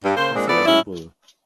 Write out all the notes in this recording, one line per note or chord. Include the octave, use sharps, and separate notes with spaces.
G2
C#3 A#3 C5
A#2 G#3 C4 D4
E3 F3 B3 A4 D5
F#3 G#3 C#4 E4